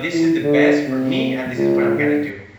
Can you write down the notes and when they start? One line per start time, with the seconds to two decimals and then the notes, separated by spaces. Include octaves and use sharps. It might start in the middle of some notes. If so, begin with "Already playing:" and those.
0.13 E3
0.43 D3
0.86 C3
1.56 C#2
1.97 D3